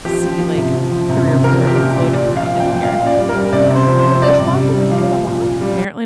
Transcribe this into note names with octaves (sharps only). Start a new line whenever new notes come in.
F3 G4
F3
F3
C3
F3
F3
C3
C3
F3 A#4
F3
G4
A#2
A#2
A#2 D5
F3
F5
F3
G5
A#2
A#2 F5
A#2
D5
G3
A#4
G3
C3 D5
C3
C5
F3
C5
F3
G3 D5
C3
G3
G3
F3 F5
F3
A#2
A#2
G3